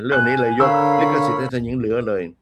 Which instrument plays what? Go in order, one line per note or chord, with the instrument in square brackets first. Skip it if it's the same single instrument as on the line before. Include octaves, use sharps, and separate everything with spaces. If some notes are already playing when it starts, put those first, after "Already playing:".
[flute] G#5 [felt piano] F#6
[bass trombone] D3 [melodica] A#4 C#5 B5 [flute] F5 [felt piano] E6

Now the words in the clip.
เรื่องนี้เลยยกลิขสิทธิ์ให้ท่านหญิงเหลือเลย